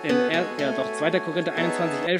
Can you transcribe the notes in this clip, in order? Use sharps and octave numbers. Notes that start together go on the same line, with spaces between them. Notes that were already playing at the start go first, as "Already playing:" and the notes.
Already playing: F#4 A4 C#5 G#5
B3
G#3
A3
B3 D#4 G#4 C#5 E5 A5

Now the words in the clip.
in er, ja, doch 2. Korinther 21,11